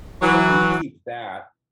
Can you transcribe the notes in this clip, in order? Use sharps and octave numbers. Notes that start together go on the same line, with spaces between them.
E3 F#3